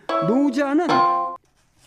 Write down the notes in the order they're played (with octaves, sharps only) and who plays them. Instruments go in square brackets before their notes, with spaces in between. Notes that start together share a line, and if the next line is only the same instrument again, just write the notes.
[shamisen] E4 C#5
F3 C4 F4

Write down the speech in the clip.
노자는